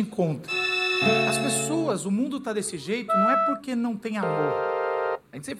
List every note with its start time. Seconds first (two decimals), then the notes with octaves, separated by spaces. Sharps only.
0.51 F#4 E6 A6
1.01 C#3 A3
3.09 E5
4.23 G4 A4 A#4 C5 D#5 F5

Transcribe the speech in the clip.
encontre. As pessoas, o mundo está desse jeito, não é porque não tem amor. A gente sempre